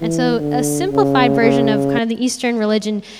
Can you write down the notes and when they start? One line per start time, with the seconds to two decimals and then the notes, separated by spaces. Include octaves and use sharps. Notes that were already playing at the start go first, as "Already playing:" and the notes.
Already playing: E3
0.40 D3
0.91 C#3
1.41 C#3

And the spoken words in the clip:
And so, a simplified version of kind of the Eastern religion